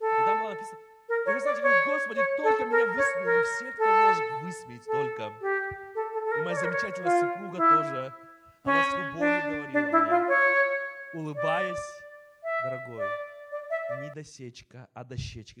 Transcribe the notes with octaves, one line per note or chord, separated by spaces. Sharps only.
A4
A#4
C#5
D5
C#5
C#5
A4
A#4
C#5
A#4
A4
A4
G4
A4
A4
A4
A#4
D5
C#5
A#4
C#5
F4
E4
C#4
D4
D4
E4
F4
C#5
D5
E5
D5
D5
E5
D5